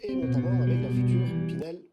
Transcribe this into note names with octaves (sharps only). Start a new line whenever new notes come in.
C4
B2
B2
B2
G3
B2
B2
G3
E3